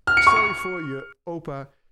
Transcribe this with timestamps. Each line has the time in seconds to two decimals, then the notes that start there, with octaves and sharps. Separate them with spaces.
0.07 F6
0.17 C#7
0.27 C#6
0.36 C#7